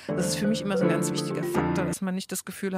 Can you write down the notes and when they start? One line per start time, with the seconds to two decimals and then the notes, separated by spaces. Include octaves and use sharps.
0.08 E2 D3 A3 D5
0.20 C5
0.44 C5
0.74 B4
0.81 D3 F3 A3 E4 C5
1.18 A4
1.31 G4
1.43 F4
1.54 F2 D3 F3 F4
1.67 E4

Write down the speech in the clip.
Das ist für mich immer so ein ganz wichtiger Faktor, dass man nicht das Gefühl